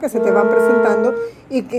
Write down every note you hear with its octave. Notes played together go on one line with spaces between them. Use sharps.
A3 A#4